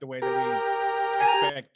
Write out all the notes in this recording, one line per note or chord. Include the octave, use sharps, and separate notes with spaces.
G4 A#4
G#5
A#5